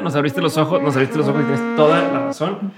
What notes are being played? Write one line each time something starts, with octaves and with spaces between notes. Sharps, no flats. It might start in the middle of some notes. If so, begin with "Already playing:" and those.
Already playing: C#4
C#4
D#4
C#4
A#3
G#3
A#3
C#4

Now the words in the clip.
Nos abriste los ojos, nos abriste los ojos y tienes toda la razón.